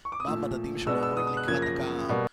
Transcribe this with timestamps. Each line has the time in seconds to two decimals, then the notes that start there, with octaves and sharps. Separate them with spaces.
0.05 C#6
0.12 D6
0.20 D#6
0.26 A#2 F3 A3 E6
0.86 B2 G#3 B3 D4 E6
1.03 E6
1.17 D#6
1.27 D#6
1.37 F#6
1.47 F#2 C#3 F3 A#3 G#6
1.62 A#6
2.09 B2 G3 A#3